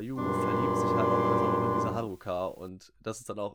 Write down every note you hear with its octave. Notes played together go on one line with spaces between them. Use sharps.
F#2 A#2 G3 D4 B4 C6